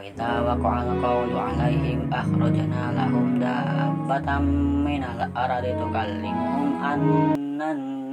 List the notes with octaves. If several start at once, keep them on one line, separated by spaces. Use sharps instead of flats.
E2 C#3 E3 G#3 B3
C#3 F#3 B3 F#4 B4
D#2 C#3 E3
G#2 D#3 F#3
C#3 F#3 B3
D#3 F#3 C#4
E2 C#3 E3
F#2 C#3 F#3
F#2 E3 A3 D#4
F#3 B3 E4 G#4
F#2 D#3 G#3 D#4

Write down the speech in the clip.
idza waqa'al qawlu 'alaihim akhrajna lahum dabbatan minal ardi tukallimuhum annan